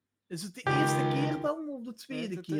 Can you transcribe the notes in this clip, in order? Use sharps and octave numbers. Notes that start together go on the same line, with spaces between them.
C#2 D#3 F4 G4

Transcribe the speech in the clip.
Is het de eerste keer dan, of de tweede het- keer?